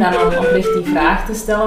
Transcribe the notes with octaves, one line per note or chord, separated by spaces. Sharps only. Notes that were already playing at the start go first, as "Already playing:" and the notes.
B4
A4
C5
B4
A4
D4
E4